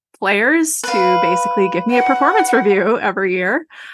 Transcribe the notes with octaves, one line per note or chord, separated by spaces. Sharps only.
B4 F5
F#5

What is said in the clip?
players to basically give me a performance review every year.